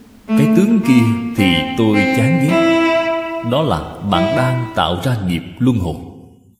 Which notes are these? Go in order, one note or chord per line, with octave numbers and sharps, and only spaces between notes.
A3
A#3
C4
C4
E4
E4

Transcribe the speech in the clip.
Cái tướng kia thì tôi chán ghét. Đó là bạn đang tạo ra nghiệp luân hồi.